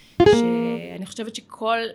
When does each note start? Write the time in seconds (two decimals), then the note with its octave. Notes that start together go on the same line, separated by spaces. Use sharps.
0.20 F4
0.26 G#4
0.33 A#3